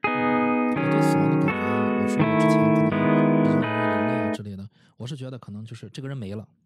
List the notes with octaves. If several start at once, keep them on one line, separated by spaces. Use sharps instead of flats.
B3 D#4 G#4
D#3 F#3 C#4 G#4
G#3 B3 F#4 A4
D#3 A3 E4
D#3 G#3 B3 E4
A3 D#4 G#4 B4